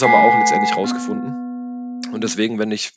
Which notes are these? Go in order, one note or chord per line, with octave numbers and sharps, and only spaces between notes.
A3 B4 F#5 G#5 B6 C7
B3